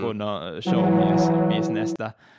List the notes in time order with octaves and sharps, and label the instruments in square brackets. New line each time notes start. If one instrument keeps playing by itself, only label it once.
[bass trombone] E3 [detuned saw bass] F#3